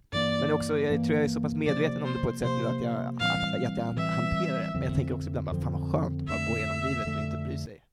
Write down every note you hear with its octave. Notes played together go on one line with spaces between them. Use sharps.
G2 E3 A#3 D5
G2 E3 A#3
C3 F3 A#3 D5
C5
C3 F3 A#3 C5
A2 E3 G3 C4 F5
A2 E3 G3 C4 E5
F2 D3 F3 C4
F2 D3 F3 C4
F2 D3 A3 E5
F2 D3 A3